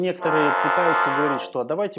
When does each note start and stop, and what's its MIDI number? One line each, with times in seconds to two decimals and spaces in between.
0.21 1.48 42
0.21 1.48 53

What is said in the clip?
некоторые пытаются говорить, что а давайте